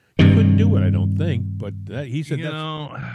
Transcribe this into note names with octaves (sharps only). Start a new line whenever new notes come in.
G2 C3 D#3